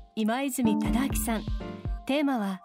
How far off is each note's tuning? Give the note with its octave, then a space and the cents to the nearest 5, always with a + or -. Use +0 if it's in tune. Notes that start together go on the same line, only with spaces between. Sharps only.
A3 -40 D4 +20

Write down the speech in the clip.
今泉忠明さん。テーマは